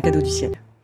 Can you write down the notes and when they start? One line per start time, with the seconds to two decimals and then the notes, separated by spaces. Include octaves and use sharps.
0.04 E2 G4